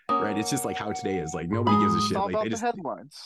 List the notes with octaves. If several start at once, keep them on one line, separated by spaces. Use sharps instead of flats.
A#3 C#4 F#5 D#6
G#2
F#3 G#3 G#4 B5 D#6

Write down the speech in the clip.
Right? It's just like how today is. Like nobody gives a shit. all Like about they the just headlines.